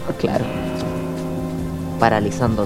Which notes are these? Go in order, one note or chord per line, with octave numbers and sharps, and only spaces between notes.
E2 G3 C4 D4 D#4 F#4